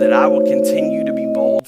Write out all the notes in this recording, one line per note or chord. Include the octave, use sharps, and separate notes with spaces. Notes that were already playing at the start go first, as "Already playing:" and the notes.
Already playing: A3 D#4 F#4 C5 C#5
A3 C4 E4 D#5
D#5
C#5